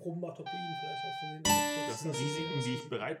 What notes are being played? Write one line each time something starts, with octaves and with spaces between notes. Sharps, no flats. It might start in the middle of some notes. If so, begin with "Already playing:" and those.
G5
D4 A5 B5
A#4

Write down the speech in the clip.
Probe machst, ob du ihn vielleicht aus Versehen damit triffst. Das sind ist Risiken, das die ich bereit